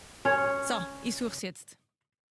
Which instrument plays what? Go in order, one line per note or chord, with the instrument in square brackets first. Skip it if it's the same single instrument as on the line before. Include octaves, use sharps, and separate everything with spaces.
[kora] C#4 C#5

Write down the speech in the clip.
So, ich such's jetzt.